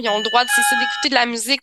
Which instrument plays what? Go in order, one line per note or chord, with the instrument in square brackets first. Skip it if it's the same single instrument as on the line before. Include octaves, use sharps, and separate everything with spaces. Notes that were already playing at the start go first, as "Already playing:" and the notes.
[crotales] A6 F#7
[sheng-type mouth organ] G#5 [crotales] F6 G#6
[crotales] E6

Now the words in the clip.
Ils ont le droit, c'est ça, d'écouter de la musique.